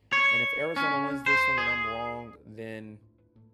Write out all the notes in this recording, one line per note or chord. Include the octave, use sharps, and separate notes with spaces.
C#5
C#4
C5
G#4